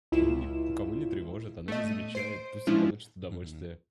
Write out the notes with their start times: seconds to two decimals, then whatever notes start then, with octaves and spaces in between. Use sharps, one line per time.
0.12 C#2 E4 F4 E7
1.68 A3 D#5
1.87 D#7
2.15 C5 C7 D7
2.67 F3 G#3 C#4 D4 E4 F4